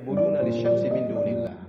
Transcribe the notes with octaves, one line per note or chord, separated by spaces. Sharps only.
G2
D5
G2
A#2 C5
A#2
D5
G3
G3 D#5
G3
D5
A#2